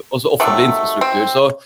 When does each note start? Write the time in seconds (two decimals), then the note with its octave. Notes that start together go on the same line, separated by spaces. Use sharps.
0.40 C3 D#3 F#3 A3
1.01 C4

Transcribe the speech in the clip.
også, offentlig infrastruktur. Så